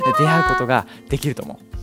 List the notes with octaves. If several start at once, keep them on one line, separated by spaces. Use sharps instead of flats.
C5
D#5
F#4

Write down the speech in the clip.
出会うことができると思う。